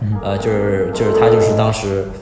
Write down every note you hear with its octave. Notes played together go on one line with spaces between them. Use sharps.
A#3 G#4
C3
A3 D#4 F4
D#4 E4 C#5 D5
D#4 G#4
D5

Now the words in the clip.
呃，就是就是他就是当时